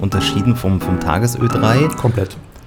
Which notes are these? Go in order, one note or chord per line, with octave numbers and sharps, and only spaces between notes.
D#2 C#3 G#3 E6
F#2 E3 B3
D#6
D#2 C#3 F#3 B3 E6
D#6
C#6
B5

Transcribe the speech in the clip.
unterschieden vom, vom Tagesö3? Komplett.